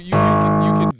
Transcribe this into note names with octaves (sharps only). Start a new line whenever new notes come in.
G#1